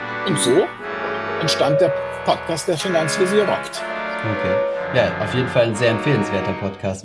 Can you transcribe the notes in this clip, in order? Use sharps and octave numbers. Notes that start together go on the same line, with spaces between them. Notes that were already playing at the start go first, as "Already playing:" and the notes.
Already playing: A#2 G3 B3 D4 F#4 A4
G2 E3 A3 C#4 F#4 G#4
A4
G#4
A4
A#4
C#5
D5
E2 B2 F#3 D#5
C#3 E3 G#3 C#4 F4 D#5
F#3 A3 D4 F4 A#4 E5
D#5
D5
C#5
B4
D#5
F#2 D3 F3 A5
F#3 A#3 D#4 F#4 A#5
A5
A5
A5
A5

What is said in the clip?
Und mhm. so entstand der Podcast der Finanzvisier rockt. Okay. Ja, auf jeden Fall ein sehr empfehlenswerter Podcast.